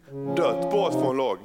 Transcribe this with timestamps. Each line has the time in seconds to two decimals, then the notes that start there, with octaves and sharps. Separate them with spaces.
0.09 C#3
0.25 F3 C#4
0.41 F3
0.57 F3
0.73 F3
0.89 C3 D#4